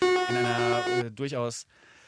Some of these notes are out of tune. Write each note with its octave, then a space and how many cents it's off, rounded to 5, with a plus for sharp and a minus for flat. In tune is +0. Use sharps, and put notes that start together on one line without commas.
F#4 -25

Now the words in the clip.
in einer äh, durchaus